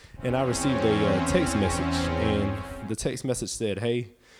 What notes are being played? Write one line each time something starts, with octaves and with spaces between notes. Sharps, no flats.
E2 C4 C#4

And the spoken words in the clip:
and I received a uh, text message, and the text message said, "Hey,